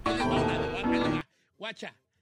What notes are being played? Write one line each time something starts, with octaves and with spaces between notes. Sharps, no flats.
A2 F#4 D5 C#6
D#2 A2 C3 B3 G5 B5
B2 C4
A#4
F#2 B2 G3 B3 E4
A#2 D#3